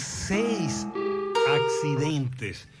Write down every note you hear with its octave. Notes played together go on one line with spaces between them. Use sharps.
G#3 E4
G4 G#4
A#4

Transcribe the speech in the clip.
seis accidentes